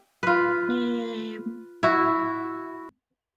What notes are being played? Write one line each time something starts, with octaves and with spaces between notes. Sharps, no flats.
F4 B4
E4 F#4